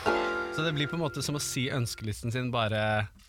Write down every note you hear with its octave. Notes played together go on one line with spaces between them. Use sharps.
A3 C#4 D4 F4 G4 B4 F6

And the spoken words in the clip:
Så det blir på en måte som å si ønskelisten sin, bare